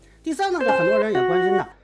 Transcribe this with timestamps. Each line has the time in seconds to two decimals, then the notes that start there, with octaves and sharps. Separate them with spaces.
0.61 C5
1.15 F#4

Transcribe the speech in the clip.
第三呢，就很多人也关心的。